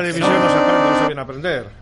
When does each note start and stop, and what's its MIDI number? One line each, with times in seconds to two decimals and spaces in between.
0.22 1.07 60
0.22 1.07 62
0.22 1.07 63
0.22 1.07 74